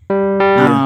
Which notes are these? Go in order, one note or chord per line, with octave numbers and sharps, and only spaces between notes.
G3
G3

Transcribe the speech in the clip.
Yeah.